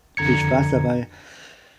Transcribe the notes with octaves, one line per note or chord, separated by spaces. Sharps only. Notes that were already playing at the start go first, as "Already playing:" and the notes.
F2 D3 A#5 G#6 C#7